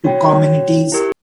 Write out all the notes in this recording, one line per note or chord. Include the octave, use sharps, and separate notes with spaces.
F#4 C#5 G5
E4 G4 A#4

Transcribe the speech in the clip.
to communities